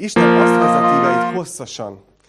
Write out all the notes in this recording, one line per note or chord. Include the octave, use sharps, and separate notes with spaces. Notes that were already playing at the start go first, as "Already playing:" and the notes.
F3 A#3 A#4
F4
D#5
F4
A#4